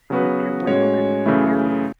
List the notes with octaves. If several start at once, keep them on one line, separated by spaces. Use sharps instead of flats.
C#3 F#3 B3 F#4 B4
A2 G#3 C#4 F#4 C#5
F#2 C#3 E3 A3 E4